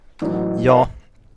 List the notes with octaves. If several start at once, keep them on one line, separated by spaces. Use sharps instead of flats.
A1 F#3
A#4 D5 F5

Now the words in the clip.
Ja,